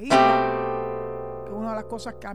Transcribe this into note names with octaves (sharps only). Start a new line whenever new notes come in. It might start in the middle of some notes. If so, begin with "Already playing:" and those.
B2 A3 C4 E4 G4